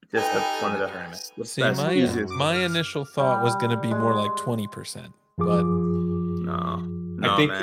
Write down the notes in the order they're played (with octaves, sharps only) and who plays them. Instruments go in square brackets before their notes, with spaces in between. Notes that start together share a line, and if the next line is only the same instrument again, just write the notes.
[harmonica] D#4 [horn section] F#4 G#5 [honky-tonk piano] G4 A4 B4 [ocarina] G5
[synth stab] F#3
F#4
F#2
D6
F6
[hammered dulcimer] G3
G#3
[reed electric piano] F#2 F3 F4 G#4 D6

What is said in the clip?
just the, one of the the, tournament. the See, best, my easiest my picks. initial thought was going to be more like twenty percent, but no, no, I think man.